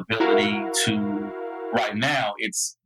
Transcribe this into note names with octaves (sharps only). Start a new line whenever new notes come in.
E4 F#4 A#4 F5